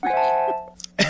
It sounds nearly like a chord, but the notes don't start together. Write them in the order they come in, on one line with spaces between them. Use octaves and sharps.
F#5 G#5 C5 E5 A5